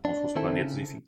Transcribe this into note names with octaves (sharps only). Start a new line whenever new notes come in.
D4
D#3 C4 E4 A4
C#3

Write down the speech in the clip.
como se fossem planetas, enfim.